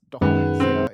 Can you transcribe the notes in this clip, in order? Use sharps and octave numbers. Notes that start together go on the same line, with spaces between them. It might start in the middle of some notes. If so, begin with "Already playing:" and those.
F#2 D#3 G#3 B3
C4